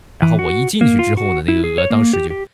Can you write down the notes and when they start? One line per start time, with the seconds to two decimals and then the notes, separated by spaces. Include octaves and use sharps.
0.22 E3
0.39 F#4
0.81 A#3
0.99 F4
1.17 F#4
1.48 E4
1.64 G#4
1.78 C#5
1.90 A#3
2.13 G4
2.30 G4